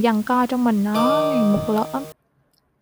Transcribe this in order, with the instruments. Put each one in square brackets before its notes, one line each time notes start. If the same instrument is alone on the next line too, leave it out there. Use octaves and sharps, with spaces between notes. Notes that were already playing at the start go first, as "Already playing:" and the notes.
[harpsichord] D#3 D6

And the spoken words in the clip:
giằng co trong mình nó ngày một lớn.